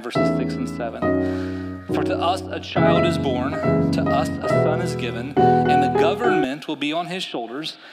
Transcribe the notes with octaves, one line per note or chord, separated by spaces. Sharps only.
E2 D#3 A3 C#4 E5
F#2 D#3 F#3 C#4 D#5
F#2 D#3 F#3 C#4
F#1 E2 C#3 E3 G#3 E5
D#5
E5
D#5
F#1 E2 C#3 E3 G#3 E5
D#5
D#5
E2 B2 G#3 B3 E5
E2 B2 G#3 B3 F#4 F#5
F#4 F#5
G#4 G#5
D#3 F#4 F#5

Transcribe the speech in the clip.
verses 6 and 7. For to us a child is born to us a son is given, and the government will be on his shoulders,